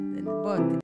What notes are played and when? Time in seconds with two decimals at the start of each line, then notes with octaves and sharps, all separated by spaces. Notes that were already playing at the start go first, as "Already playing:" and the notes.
Already playing: G3 D4
0.26 A4 E5 B5 D6
0.57 C3 E3 C5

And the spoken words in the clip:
בוא,